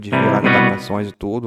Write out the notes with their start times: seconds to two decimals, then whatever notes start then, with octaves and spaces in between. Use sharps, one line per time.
0.12 C2 C3 E3 G3
0.43 C2 B2 G3 B3 F#4